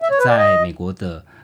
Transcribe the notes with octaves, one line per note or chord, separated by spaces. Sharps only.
E5
C#5
B4
D5
D#5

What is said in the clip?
在美国的